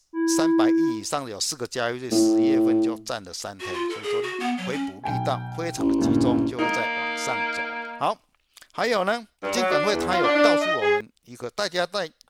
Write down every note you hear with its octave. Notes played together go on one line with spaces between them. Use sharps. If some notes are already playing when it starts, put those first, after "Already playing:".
E4
A2
F#4
F4
A4
G#4
F#4
B3
F#3
C#4
B1 G5 G#5
A1
D2 G2 A#2
A#3 D#4
G2
F#3
D4
E2
F4
D4
D4
D#5
G#4